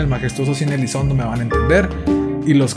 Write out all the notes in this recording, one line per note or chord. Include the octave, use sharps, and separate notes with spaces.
D2 G#4 A#4 D6 A6
D4 G4